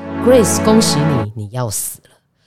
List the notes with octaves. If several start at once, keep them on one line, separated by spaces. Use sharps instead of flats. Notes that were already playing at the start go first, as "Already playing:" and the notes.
Already playing: F#2 E3 A3 C#4
B6
C#7
B6